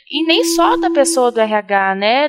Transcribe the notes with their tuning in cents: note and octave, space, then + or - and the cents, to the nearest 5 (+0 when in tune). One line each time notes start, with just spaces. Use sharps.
E4 +30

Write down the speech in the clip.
e nem só da pessoa do RH, né?